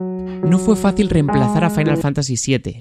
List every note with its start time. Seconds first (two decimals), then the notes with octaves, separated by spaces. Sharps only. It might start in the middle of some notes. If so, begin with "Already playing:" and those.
Already playing: F#3
0.43 F#3
1.28 G#3
1.86 E3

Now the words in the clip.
No fue fácil reemplazar a Final Fantasy VII.